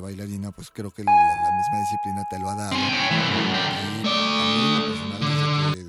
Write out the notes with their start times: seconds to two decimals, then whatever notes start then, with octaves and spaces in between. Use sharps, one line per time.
1.07 G#5
2.72 C4 G#5
2.89 C#5 G5
3.11 C2 E3
3.32 F#2
3.55 D3 G5
4.04 A3 D5
5.21 D3